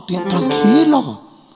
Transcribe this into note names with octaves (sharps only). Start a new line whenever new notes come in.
F3
G3
C#3
C4
D3